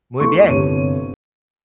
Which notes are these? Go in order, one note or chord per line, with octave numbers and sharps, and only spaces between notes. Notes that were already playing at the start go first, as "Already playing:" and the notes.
E2 A3 C#6
G1 C3 C#5 D#7